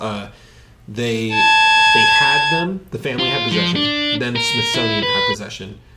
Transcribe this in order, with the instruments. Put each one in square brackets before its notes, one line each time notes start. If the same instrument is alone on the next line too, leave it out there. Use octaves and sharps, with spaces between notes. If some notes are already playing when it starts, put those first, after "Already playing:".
[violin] A5 G#6
[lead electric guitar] F4
F3
D4
A#4
E4
B4